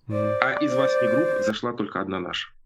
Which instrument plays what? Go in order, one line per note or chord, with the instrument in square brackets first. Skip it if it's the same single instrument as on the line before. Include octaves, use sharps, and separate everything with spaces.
[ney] C5 [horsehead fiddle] D5
[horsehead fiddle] D5
[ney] C5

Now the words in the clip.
Хм. А из восьми групп зашла только одна наша.